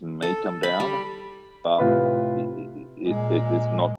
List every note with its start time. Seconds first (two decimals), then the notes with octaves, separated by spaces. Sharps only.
0.22 A4
0.63 B5
0.80 G3
1.78 A2 C3 F4 B4 B5
3.08 A#2 G#3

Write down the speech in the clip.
may come down, but it, it, it's not